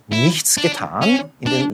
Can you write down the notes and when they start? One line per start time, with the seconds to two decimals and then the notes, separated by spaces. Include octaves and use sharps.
0.13 E4
0.58 D4
1.02 C#4
1.46 D4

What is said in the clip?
nichts getan in den